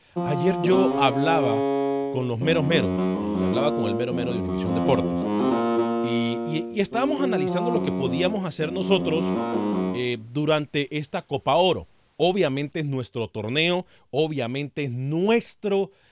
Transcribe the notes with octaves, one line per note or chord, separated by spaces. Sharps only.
F3
A#2
C3
C#3
C#3
F2
F#2
F#2
G#2
F#2
A#2
F2
F#2
F#2
F2
F2
F2
G#2
C3
A#2
A#2
C3
F#3
F3
F#2
F2
F2
F#2
F2
F#2
A#2
G#2
F#2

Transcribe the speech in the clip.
Ayer yo hablaba con los meros meros y hablaba con el mero mero de Univisión Deportes. Y, y- y estábamos analizando lo que podíamos hacer nosotros eh, durante esta Copa Oro. Obviamente es nuestro torneo, obviamente es nuestro,